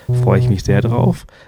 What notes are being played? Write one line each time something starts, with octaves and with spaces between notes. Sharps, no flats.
B2
C3
A#2
B2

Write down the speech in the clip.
Freue ich mich sehr drauf,